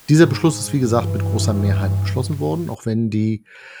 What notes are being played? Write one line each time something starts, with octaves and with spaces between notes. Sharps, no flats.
G#2
G2 E3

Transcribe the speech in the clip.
Dieser Beschluss ist, wie gesagt, mit großer Mehrheit beschlossen worden, auch wenn die,